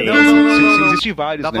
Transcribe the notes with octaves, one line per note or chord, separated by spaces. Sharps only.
D4
D#6